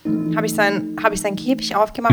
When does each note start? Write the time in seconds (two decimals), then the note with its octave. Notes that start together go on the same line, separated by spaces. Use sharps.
0.05 E3 F3 A3 D#4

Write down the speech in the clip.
habe ich, sein, hab ich seinen Käfig aufgemacht